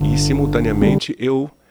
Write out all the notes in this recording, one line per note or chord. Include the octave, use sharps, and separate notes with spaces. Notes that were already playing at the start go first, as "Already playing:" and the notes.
Already playing: G1 G2 D3
D3 G3